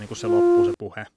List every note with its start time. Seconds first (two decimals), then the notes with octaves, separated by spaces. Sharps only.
0.19 F4